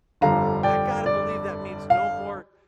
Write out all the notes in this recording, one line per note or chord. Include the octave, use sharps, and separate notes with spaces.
G1 F2 D3 G3 F5 A#5
D5 G5
D5
F5